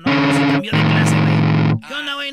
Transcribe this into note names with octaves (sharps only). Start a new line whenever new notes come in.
D3 C#4
A2 D#3